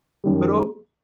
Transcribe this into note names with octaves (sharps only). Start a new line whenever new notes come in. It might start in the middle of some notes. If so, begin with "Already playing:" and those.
F#2 D#3 G3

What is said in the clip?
pero